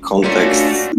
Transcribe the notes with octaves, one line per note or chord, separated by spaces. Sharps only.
A3 A#3 C#4 D4 F4 F#4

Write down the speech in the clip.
kontekst